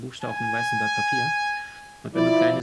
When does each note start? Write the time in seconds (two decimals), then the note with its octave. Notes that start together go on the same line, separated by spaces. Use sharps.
0.23 G#5
2.15 F3 E4 D5